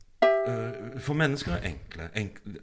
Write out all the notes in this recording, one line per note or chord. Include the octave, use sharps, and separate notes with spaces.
G4 E5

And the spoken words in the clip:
uh, For mennesker er enkle. Enk,